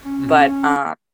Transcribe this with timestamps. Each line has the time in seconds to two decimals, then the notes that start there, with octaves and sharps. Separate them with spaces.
0.05 C#4
0.26 C#4
0.49 C#4